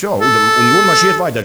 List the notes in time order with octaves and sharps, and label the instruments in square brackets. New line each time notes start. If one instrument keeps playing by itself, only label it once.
[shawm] A4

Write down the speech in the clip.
ja, Union marschiert weiter.